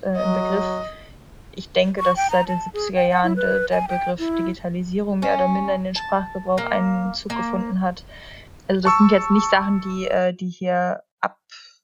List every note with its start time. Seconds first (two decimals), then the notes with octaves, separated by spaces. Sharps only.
0.16 F#3 D#5
1.99 C#6
2.16 G5
2.30 A#5
2.47 A5
2.74 G#4
2.96 G5
3.10 F#5
3.24 E4
3.36 B4
3.72 G#5
3.88 G5
4.19 E4
5.22 C#4
5.96 A5
6.58 A#3
7.30 A#3
8.85 A5 C#6 E6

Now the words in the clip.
äh, ein Begriff. Ich denke, dass seit den 70er Jahren de, der Begriff Digitalisierung mehr oder minder in den Sprachgebrauch einen Zug gefunden hat. Also das sind jetzt nicht Sachen, die, äh, die hier ab